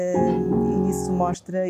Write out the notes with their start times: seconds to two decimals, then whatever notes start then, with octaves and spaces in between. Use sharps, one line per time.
0.14 D#2 C#3 F#3 G#5
0.51 D#2 C#3 F#3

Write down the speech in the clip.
E isso mostra